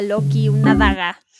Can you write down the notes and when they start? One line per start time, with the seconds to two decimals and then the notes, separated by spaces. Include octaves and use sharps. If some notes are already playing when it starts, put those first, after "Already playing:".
0.18 C#3
0.64 G#3 C#4 F#4
0.76 C2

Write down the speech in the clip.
Loki una daga.